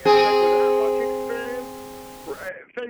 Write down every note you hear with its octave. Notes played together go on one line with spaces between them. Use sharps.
C4 G#4